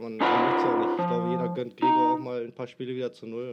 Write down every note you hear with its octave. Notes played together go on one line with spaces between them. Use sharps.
C#4 D#4 F4 B4 F#5 B5
F3
D#4